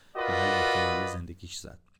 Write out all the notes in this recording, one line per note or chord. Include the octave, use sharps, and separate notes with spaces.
F4 F#4 A#4 B4 D5 D#5